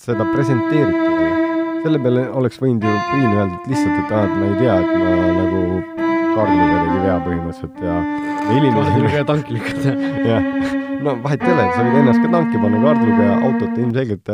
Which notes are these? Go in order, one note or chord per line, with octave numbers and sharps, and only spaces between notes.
E4
F4
D4
E4
E4
D4
C4
D4
C#4
B3
A#3
A#3